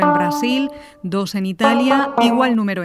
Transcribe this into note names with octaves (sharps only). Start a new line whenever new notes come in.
D4
C#4
C#4
A#3